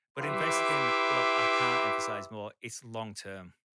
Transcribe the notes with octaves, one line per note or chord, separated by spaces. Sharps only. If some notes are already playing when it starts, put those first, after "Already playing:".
E4 G4 B4 E5 C6 D6